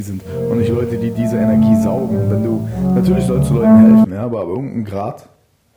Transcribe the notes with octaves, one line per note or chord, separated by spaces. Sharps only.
F1 F2 C3 A#3
G#1 F#2 C#3
B1 B2
B1 B2 A3
F#1 E2 C#3
F#1 F#2 C#3
A#1 G#2 G3
A1 A2
C#2 C#3 F#3
D2 C3
D2 C#3
A#1 A#2 A3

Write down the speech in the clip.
sind und nicht Leute, die diese Energie saugen. Und wenn du natürlich sollst du Leuten helfen, ja, aber ab irgendeinem Grad,